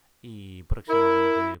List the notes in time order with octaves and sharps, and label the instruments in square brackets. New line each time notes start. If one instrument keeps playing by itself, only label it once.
[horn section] E4 [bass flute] A#4